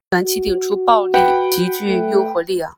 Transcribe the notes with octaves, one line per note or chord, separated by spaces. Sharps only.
F#4
B4 F#5 G5
A3